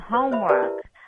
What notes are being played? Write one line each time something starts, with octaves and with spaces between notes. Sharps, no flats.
B4
C5 E5 B5
G4 A#4 B4 D5 A5
E4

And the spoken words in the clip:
homework,